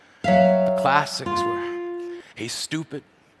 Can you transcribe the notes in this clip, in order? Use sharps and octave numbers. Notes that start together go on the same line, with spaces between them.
F#3 E5 F5
F4